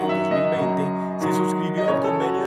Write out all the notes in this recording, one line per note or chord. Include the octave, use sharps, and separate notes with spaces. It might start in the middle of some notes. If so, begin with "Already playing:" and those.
Already playing: F#2 D#3 F#3 F#5
E5
D#5
F#2 C#3 F#3
G#2 D#3 F#3
D#5
F#2 C#3 E3 C#5
A4
F#4